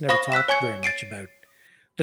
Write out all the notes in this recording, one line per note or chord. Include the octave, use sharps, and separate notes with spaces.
C5 F5 B5 C#6 D#6 A#6
E6 F#6 B6 E7
C#5 G#5 C#6 G#6 C#7
A6 C7 D7 D#7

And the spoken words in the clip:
never talk very much about the